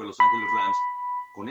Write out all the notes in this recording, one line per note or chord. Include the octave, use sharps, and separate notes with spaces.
B5